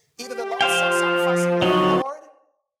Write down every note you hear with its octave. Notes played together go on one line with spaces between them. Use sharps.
G4
F3 C5 F5 G5
D3 F#3 C4 D#4 F#4 A6